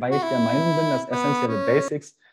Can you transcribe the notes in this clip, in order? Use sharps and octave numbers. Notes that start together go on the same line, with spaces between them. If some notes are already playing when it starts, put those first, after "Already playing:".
F#4
E4
B3
C#4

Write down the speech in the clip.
Weil ich der Meinung bin, dass essentielle Basics